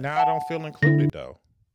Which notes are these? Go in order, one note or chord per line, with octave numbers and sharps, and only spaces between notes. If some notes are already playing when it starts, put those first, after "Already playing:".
F#5 A5
D3 E4 A#6